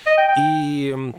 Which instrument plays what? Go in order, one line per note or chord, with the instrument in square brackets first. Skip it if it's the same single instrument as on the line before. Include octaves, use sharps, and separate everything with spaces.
[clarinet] D#5
G5
G5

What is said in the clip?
И,